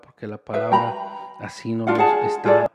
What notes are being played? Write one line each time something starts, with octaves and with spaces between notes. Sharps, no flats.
B4 E5 F5
G5 A#5 B5
D4 F4 F5 F#5
G#4 F#5 A5
F4 G#4 A4 D5